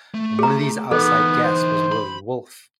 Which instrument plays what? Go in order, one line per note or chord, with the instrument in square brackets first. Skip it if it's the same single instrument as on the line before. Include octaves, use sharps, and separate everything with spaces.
[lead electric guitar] A3
[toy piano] G#4 A#5
[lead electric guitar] E3 D#4 [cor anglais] B3 [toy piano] A4
[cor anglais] C5
[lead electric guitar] B5